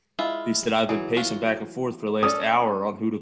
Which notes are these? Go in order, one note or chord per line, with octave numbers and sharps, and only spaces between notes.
G#3 E4 F4
E3 F#3 G#4
F4 F#4
C#4 D4 A4 D#6